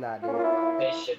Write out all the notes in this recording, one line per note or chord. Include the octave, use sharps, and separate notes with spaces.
F4
C#4
A#3
F4
E4